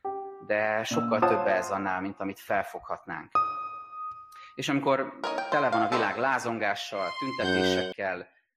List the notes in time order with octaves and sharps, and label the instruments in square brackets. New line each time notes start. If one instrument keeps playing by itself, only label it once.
[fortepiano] G4
A#2 E6
F4 C5 C#5 F#5 A5 D#6
[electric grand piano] D#6
[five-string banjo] A#4 C#5 D#5
G5
C5
F5
G#3 B3 C4 D4 A4
[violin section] C6
[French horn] F#2 [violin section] F#5 G6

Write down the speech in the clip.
de sokkal több ez annál, mint amit felfoghatnánk. És amikor tele van a világ lázongással, tüntetésekkel,